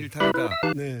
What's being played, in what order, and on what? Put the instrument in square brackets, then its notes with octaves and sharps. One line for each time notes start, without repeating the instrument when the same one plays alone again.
[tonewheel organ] G3 E4 G4 B4 E5 B5
E4 B4
E5 E6
E3 D#4 G4 F5 A5 F#6